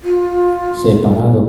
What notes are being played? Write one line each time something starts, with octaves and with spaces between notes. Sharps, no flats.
F4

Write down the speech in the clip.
separado